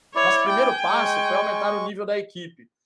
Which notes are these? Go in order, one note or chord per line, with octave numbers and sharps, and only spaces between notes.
E4 C#5 D5
G5 G#5
G#3 C#6